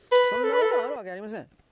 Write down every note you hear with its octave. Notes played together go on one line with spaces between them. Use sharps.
B4
A4
B4
A4
B4